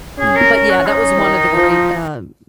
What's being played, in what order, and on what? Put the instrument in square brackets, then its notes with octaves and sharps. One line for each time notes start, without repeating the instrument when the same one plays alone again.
[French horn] C#4 [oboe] G#4
[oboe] A#4
A#4
F#4
[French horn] C#4 [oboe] D#4
[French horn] D#3
F3